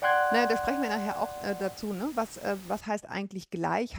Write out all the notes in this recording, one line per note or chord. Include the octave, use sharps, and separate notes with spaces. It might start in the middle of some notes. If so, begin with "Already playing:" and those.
D5 F#5 G5 C6 F#6 G#6